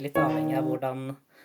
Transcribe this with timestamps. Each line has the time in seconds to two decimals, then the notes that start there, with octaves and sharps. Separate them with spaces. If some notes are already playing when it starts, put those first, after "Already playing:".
0.15 D#3 C#5